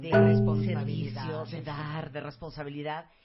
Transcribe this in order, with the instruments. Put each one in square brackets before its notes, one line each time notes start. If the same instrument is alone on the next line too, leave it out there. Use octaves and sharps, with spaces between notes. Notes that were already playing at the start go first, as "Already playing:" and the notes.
[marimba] A#2 G#3 G4 E5 F#6